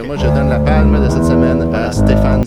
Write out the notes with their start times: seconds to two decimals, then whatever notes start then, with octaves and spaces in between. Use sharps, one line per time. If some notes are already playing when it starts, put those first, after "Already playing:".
0.16 D2
0.62 C#2
1.07 E2
1.94 G#1